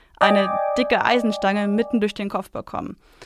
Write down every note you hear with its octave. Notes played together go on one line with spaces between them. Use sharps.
D5 D#5 G5 G#5 D6